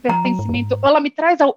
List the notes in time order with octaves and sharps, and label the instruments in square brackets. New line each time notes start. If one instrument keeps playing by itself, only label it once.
[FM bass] F3 [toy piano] A#5
[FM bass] F#3
G#2
F#2
G#2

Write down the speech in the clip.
pertencimento, ou ela me traz